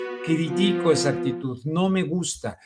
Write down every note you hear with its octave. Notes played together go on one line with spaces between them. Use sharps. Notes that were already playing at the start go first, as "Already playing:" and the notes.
Already playing: B3 F#4 B4
F3 B3 F4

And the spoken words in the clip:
Critico esa actitud, no me gusta.